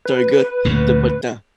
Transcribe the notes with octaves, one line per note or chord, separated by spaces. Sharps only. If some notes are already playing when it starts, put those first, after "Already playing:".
B4
D2 A#2 C#3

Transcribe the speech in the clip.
T'es un gars, t'as pas le temps.